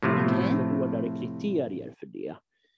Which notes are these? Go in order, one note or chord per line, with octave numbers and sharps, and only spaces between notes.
A2 C3 F3 A3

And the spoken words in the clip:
Det är ju Okej. mycket hårdare kriterier för det